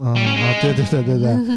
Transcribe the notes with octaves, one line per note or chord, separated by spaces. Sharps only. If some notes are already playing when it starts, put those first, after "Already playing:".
G3
C#4
G#3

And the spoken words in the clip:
嗯啊，对对对对对，